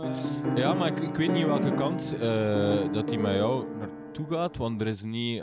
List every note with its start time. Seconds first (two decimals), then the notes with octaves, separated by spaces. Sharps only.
0.03 C3
0.24 D3
0.44 C3 D#3
0.66 D3 F#3
1.28 D3 F#3
1.47 A3
1.55 G3
1.63 F#3
1.71 C3 D#3
2.55 D3
2.62 D#3
2.70 D3
3.08 A#3
3.18 A3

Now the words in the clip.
eh, Ja, maar ik, ik weet niet welke kant eh, dat hij met jou naartoe gaat, want er is niet...